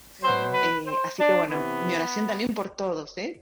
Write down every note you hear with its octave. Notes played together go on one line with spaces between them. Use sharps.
B2 F#3 C5
B4
C5
D4
C3 E3 B3